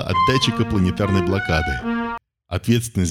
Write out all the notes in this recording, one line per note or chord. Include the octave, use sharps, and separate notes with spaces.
C6
A#3
F4
F#5
A#3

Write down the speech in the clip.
от датчика планетарной блокады. Ответственность